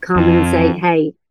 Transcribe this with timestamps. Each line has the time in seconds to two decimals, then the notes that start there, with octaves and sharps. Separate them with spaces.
0.16 F2